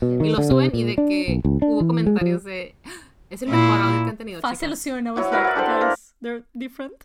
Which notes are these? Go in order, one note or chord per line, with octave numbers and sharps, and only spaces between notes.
B2
D#3
D3
C3
A#2
D4
B1
C#2
D4
E3
G#3
F3
A#2 E4
F#3 E4 F#4
E4 F#4 A#4 B4
D5 F#5
D4 G4 A4 C5
A#3 A#4